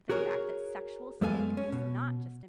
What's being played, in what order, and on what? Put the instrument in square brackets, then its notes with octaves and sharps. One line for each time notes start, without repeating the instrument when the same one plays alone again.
[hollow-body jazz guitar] F#4 G#4 A#4 C#5
F#2 G#3 B3 A4 F5 G#5
C#4
B2